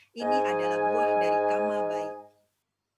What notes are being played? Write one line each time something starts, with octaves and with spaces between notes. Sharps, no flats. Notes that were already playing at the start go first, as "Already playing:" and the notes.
G#2 D#5 G#5